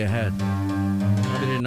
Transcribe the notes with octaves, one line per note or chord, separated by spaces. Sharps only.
G2
G2
G2
G#2
A#2
C3
D3